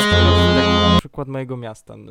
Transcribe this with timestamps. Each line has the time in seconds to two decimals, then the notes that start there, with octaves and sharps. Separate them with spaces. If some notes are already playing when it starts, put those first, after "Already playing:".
Already playing: G#3
0.11 F2